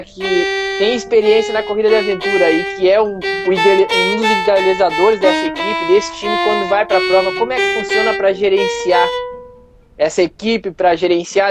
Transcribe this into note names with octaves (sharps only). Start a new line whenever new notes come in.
G4
G#4
F#4
G4
G4
A4
A#4
A4
A4
A4
D#4
E4
F4
F#4
G4
G4
A#4
B4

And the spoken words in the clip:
que tem experiência na corrida de aventura e que é um, um dos idealizadores dessa equipe, desse time, quando vai para a prova, como é que funciona para gerenciar essa equipe, para gerenciar